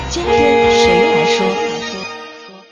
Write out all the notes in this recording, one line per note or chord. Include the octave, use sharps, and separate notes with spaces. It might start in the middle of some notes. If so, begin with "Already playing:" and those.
A#3 G#4